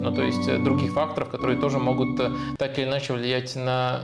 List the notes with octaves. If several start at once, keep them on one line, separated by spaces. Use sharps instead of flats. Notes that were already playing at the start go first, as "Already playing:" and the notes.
Already playing: G2 F#3 B3 D4
C#6
B5
C#6
C#2 C#3 E3 B3 D4 C#6
C#6
C#6
C#6
C#6
C#6